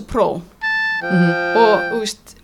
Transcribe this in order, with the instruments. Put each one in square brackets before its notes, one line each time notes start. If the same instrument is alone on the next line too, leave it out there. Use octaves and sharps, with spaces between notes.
[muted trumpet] A5
[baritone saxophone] F3 [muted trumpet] G5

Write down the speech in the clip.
og pró -hmm. og veist,